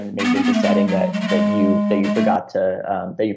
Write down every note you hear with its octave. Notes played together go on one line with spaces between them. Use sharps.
A3
B3
C#4
B3
A3
G#3
F#3
G#3
A3
G#3
G#3
A3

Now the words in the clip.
And maybe there's a setting that that you that you forgot to um, that you